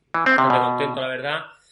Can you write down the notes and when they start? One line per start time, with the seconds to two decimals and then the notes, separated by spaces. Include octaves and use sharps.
0.14 E3
0.26 C4
0.38 C3
0.50 B2